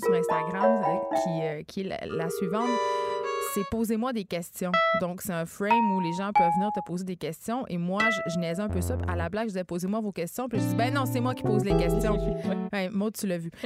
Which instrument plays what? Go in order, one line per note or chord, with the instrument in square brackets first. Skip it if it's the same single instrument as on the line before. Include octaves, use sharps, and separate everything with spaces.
[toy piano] F4 G#4 A#4
D#5 A5 B5 C#6 D#6
C#5 E5 F#5 B5
E4 G5 B5
D#4 E5 G5
[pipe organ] G4 G#4 A#4
[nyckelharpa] D5 B5
C#5
[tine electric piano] E5
[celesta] A#5
G#5
[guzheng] E5
[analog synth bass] F2
[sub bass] A#2 [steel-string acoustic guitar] C4 D4
[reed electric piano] C3 F#4
[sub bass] F#1 [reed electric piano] E3 G4 G#4 [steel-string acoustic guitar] E5
[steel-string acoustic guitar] F#3 A3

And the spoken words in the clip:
sur Instagram qui, qui est la suivante c'est posez-moi des questions. Donc, c'est un frame où les gens peuvent venir te poser des questions. Et moi, je, je niaisais un peu ça. À la blague, je disais, posez-moi vos questions. Puis je dis, ben non, c'est moi qui pose les questions. ouais, Maud, tu l'as vu.